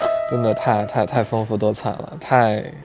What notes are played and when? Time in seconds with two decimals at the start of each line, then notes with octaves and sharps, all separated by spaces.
0.01 D#5 E5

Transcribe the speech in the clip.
真的太太太丰富多彩了，太